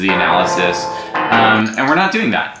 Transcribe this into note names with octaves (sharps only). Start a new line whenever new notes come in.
F3 G3 D4
C#2 A2 F3
D#3 F3 B3 C4
B1 G#3 C4 G4 C#5 F#5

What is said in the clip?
the analysis. Um, and we're not doing that.